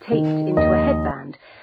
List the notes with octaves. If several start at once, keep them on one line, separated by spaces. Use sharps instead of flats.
D#3
D#2 D#5